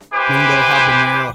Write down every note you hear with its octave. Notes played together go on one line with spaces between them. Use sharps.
E4 G4 B4 C5 G#5 D6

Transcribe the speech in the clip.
mango habanero